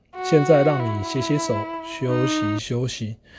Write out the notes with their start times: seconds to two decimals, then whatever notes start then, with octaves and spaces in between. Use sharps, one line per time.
0.16 F#4
0.79 E4
2.07 D#4